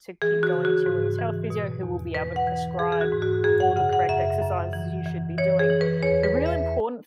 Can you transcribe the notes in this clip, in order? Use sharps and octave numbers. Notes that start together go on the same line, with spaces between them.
E3 G#4
F#4
C#3
F#4
G#2
E3
B2
E2
E3 B4
F#5
E3
E3 G#4
G#4
F#4
G#2
F#4
F#2 G#4
F#5
C#3 F#5
F#5
F#2 E5
F#2
E3
E3
E3 C#5
G#4
E3
B4
E2 C#5
B4
E2
E5